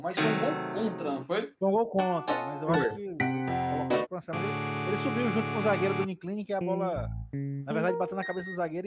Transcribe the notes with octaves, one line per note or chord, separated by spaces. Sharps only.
C3 D#3 F#3 A3
D4 F#4
C#4 F4 A4 D#5 F#5
F#5 A5
C3 F#5 B6 D7
F2 F#5
A3 D4 D#4 F#4 B4 D#5
A2 D3 F#4 G#4 D6
F3
A1
C#3
A3
A#4
A#6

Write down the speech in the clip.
mas foi um gol contra, não foi? Foi um gol contra, mas eu foi. acho que colocaram para o Ele, ele subiu junto com o zagueiro do Uniclinic e a bola, na verdade, bateu na cabeça do zagueiro